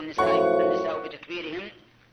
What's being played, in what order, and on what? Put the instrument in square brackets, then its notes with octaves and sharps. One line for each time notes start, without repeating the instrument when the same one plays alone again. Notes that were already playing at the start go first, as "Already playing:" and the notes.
[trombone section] F#2 A2 F3 [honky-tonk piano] F#5 C#6